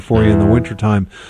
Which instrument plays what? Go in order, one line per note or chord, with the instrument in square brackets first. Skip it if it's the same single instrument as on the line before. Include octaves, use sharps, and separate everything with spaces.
[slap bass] E2 [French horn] E3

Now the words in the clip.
for you in the wintertime.